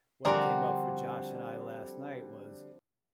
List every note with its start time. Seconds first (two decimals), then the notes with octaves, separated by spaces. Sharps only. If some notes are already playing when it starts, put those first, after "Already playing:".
0.25 D3 F3 G3 C4 F#4 G#4 A#4 D5